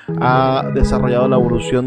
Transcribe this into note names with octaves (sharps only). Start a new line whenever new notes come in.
E3 G#4
C#3
G#4 B4
C#3
B4 D#5
G#3
G#3 G#4 B4
C#3
G#3
E3